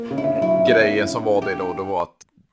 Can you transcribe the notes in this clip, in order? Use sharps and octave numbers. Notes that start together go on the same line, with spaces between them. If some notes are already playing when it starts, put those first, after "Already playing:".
Already playing: A#3
C#3
D3 E4
F#3 E4
A#3 E4
G4